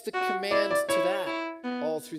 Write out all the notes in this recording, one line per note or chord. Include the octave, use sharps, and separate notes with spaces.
F#4
E4 D5
D5
E4 C#5
E4
B3